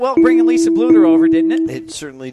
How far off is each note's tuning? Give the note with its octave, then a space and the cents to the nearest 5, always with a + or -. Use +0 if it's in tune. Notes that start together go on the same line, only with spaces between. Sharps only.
E4 +5
E4 -25